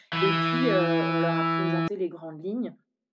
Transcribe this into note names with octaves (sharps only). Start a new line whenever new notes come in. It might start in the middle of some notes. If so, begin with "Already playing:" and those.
E3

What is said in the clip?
Et puis euh, on leur a présenté les grandes lignes